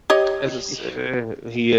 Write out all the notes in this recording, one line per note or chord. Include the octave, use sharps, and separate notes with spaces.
G4 C#5 D#5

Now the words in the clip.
Das ist äh, hier.